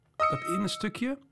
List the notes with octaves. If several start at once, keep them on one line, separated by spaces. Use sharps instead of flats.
D#5 D#6 E6 C#7